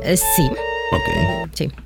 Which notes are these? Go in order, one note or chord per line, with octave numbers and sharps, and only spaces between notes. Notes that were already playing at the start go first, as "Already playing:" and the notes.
Already playing: A4 C#5
A5
A#4 D5 A#5
A4 C#5
A#4 D5
C#5 E5
E5 G5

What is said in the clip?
Eh, sí. Ok. Sí.